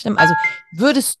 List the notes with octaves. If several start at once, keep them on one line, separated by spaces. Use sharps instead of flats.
A5 F6 G#6
C7